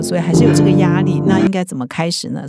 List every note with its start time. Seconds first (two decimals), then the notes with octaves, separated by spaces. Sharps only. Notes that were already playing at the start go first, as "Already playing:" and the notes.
Already playing: F2 C3 F3 A3 C4
0.33 G2 D3 F3
1.26 A2 G3 D4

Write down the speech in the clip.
所以还是有这个压力。那应该怎么开始呢？